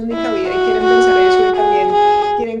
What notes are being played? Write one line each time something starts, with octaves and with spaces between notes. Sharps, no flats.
E4
F#4
F#4
G#4
G#4